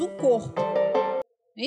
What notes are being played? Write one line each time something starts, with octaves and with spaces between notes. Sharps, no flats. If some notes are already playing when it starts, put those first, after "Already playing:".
Already playing: G3
E3
G3 A4 C5
A#4 D5
G3 A4 C5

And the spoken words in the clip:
um corpo. É